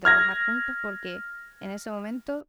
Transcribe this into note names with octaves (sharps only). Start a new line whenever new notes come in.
F6 G#6 A#6